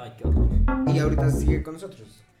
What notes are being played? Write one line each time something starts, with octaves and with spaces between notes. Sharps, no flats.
D2
A#1
E1
C4
C#3
C2
C3
C2
C#2